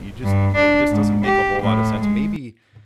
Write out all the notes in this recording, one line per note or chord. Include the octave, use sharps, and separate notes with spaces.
G2
D4
G#2
G4
A2
G#3